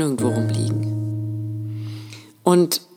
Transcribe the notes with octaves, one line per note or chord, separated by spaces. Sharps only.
A2 D#4